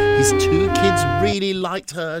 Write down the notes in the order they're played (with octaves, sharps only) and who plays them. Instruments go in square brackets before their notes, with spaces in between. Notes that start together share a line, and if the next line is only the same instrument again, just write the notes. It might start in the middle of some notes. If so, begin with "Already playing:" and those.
Already playing: [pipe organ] G2 [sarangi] G#4
[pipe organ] F2 [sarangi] G4
[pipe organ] G2 [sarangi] F4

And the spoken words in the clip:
His two kids really liked her.